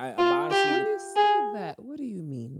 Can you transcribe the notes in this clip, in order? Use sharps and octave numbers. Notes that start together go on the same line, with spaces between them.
F4
G4
G#4